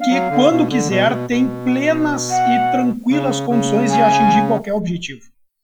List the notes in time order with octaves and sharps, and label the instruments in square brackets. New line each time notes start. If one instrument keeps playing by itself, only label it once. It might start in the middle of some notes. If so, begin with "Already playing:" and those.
Already playing: [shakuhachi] F5
[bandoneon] F#3
D3
B2
D3
B2
C#3
B2
B2
[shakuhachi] F#5
[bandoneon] C#3
C#3
[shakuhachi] G#5